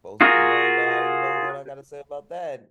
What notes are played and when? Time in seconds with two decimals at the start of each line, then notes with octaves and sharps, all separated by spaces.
0.21 F4 F#4 G#4 A#4